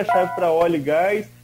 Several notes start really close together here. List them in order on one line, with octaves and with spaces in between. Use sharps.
F5 B5 F#5